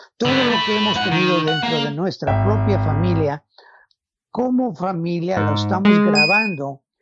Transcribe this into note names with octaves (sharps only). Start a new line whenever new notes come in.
D3 B3
A3 B5
G#2 F#5
D#3
F#5
A#3
G#1 E5 G5
G#2
G#3
D#7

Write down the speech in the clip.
todo lo que hemos tenido dentro de nuestra propia familia, como familia lo estamos grabando